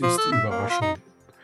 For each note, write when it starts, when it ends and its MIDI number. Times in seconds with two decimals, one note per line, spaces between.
0.03 0.16 53
0.18 0.29 69
0.32 0.44 76
0.50 0.68 58
0.70 0.81 65
0.82 0.92 63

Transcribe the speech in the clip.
ist die Überraschung.